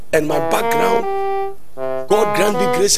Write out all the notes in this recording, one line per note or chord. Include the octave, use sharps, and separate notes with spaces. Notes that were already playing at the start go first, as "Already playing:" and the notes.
E3
A#3
G4
C3
G#3
B3